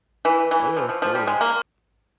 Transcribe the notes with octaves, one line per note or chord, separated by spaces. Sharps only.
E3
E3
F3
F3
F3
G3
G#3
A#3